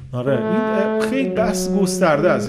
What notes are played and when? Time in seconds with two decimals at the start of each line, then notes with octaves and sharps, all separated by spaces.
0.27 A3
1.20 F#3
2.13 G#3